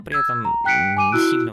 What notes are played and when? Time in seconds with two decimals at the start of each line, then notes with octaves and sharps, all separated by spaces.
0.12 E6 G#6
0.45 A#5
0.65 G5 F#6 B6 C#7 D7
0.97 G#5 D6 D#7
1.12 E4 F#4 E6 F#6 D7